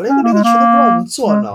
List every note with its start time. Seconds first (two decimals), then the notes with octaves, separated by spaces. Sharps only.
0.09 C#4
0.23 A#3
0.33 G#3
0.44 A#3
1.25 G#3